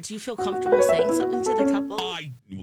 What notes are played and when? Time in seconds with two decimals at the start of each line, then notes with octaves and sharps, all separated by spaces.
0.38 F#4
0.52 F#4
0.66 F#4
0.72 B4
0.79 C#5
0.89 E5
0.99 B4
1.09 E4
1.20 F#4
1.33 F#4
1.46 A4
1.59 C#4